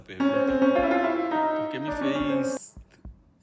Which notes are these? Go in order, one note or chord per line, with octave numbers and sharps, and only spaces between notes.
C#4
C4
C4
C#4
F4
E4
F4
E4
D#4
D4
C#4
C#4
C4